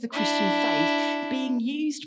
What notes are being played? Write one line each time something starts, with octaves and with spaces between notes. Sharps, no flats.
D4 E4